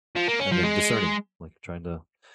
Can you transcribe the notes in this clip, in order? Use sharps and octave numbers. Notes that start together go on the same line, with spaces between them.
F3
A#3
C#4
F3
G#3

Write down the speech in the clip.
and then discerning like trying to